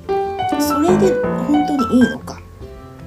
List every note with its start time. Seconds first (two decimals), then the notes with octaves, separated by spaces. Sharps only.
0.09 G4
0.39 F#5
0.52 D4
0.70 E6
0.88 G#1
1.03 B4
1.23 A#1
1.54 F#5
1.79 E6
2.01 G6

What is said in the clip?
それで本当にいいのか？